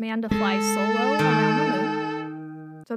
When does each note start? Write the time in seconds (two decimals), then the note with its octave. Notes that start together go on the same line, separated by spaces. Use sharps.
0.31 G#3 A4
1.19 D#3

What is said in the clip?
man to fly solo around the moon. So